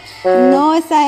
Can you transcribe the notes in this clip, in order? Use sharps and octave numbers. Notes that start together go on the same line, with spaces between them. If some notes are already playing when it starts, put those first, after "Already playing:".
F#3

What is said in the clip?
no está